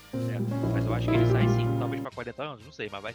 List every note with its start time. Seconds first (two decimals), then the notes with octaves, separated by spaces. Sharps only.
0.13 A#2 C4
0.39 G3
0.51 C#4
0.63 A#1 E4
0.74 C#4
0.90 A#1
1.08 E4
1.14 A#2 F4
1.30 G4
1.40 G3 F4
1.66 C#3